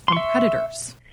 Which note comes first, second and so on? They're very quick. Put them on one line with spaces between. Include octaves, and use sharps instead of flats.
C6 C#6 E5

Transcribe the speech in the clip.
from predators.